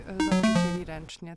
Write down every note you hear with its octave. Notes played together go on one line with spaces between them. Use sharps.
D#4
F#3
A3
F3